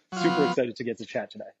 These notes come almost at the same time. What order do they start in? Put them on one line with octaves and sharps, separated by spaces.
F#3 F4 F3 B3